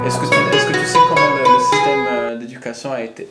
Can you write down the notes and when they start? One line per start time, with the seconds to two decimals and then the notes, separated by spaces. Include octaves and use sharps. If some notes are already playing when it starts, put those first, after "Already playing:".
Already playing: B2 F#3 B3
0.32 C#5
0.52 G#4
0.74 F#4
0.95 B4
1.16 C#5
1.45 B4
1.72 G#4